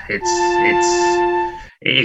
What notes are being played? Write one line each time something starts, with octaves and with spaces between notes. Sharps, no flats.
F4 A5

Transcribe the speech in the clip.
it's it's it